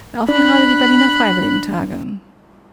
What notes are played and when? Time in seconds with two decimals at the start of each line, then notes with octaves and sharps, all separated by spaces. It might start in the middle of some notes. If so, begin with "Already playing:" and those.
0.29 D4 B5 F#6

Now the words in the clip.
laufen gerade die Berliner Freiwilligentage.